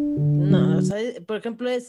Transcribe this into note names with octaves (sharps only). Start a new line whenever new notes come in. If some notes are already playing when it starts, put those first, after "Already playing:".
Already playing: D4
D3
F#3